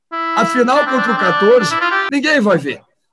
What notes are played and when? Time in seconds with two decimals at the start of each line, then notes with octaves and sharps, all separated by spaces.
0.12 E4
0.76 D4
0.87 C4
0.97 D4
1.07 C4
1.18 D4
1.60 D4
1.71 E4
1.81 F4
1.91 G4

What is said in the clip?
a final contra o 14, ninguém vai ver.